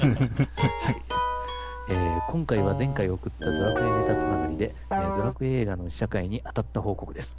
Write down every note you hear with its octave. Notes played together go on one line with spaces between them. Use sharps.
G#4 A#4 C#5
B4 D#5 B5
C#6
D#5 A5
C#3
D#2 G6
F#4
G3